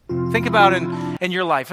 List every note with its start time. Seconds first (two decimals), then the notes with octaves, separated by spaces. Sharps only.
0.09 F2 C3 F4
0.26 F4
0.43 E4
0.60 F4
0.76 E4
0.92 D4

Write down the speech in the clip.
Think about in, in your life.